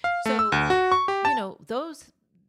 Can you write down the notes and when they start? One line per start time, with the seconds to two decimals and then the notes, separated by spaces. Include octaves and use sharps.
0.04 F5
0.26 A3
0.39 E6
0.52 D2
0.70 F#4
0.92 C#6
1.08 G4
1.25 A5